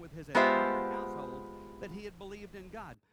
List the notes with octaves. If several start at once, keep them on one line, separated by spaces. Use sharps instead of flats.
G#3 B3 F4 G4 C5 E5